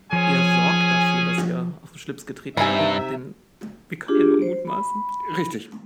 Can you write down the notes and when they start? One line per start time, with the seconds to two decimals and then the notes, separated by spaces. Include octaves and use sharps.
0.13 F3 C#4 G#4 C#5 G#5
2.57 G2 C3 D#4 E5 G#5 A#5 B5
4.08 D4 F4 G4 G#4
4.42 C5
4.67 B5